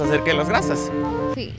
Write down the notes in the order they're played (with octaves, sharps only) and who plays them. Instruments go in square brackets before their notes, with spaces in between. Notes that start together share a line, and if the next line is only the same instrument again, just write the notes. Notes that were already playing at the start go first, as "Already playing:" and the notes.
[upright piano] D#4 [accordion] C5
[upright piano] F3
D3
D3
[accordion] A4
A#4
[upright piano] D3 [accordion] C5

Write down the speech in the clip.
acerca de las grasas? Sí,